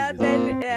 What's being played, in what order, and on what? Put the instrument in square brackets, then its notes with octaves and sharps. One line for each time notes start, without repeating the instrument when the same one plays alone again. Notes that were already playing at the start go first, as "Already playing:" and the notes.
[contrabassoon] A#2 [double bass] C4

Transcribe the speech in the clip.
a, DL, é